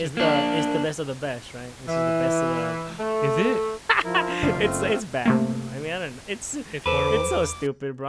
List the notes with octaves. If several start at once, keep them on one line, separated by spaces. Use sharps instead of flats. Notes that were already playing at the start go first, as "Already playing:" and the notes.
A#3 D4
E3
A3
F3 E4 A#4
F1 F#2 D3 A4 E5 F5
F#1 A3 C4 F4
C3 A3 A#3
E2 A4 B4 C5 D6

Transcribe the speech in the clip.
It's the it's the best of the best, right? This is the best of the. is it? it's it's bad, bro. I mean, I don't know. It's It's horrible. it's so stupid, bro.